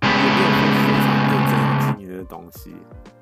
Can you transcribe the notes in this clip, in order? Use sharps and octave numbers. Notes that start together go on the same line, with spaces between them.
C#3 G#3 A3 B3 G4